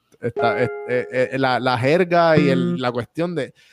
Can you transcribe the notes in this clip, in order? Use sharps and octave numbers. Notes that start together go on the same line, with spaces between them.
G#4 F5
F3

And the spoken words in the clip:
la, jerga y la cuestión de